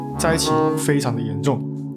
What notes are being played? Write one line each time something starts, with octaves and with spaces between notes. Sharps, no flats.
D2
D#3